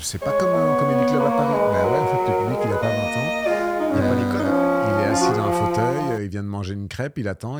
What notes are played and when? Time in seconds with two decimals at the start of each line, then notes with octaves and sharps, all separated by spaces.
0.22 G#3 C#5
0.54 B3
0.87 B3
1.20 A#3 B4
1.30 C#5
1.41 B4
1.52 G#3
1.84 F#3 A#4
2.50 G#3 A#4
2.60 G#4
2.72 B4
2.82 A#3 D#5
3.47 G#3 F4
3.80 D#4
3.91 C#4
4.01 B3
4.40 D#4
4.44 F3 C#4
5.10 F3 F4
5.21 F#4
5.31 G#4
5.43 F3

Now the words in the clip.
c'est pas comme un comédie club à Paris. Bah ouais, en fait, le public il a pas 20 ans. Il a pas les codes. il est assis dans un fauteuil, euh, il vient de manger une crêpe, il attend,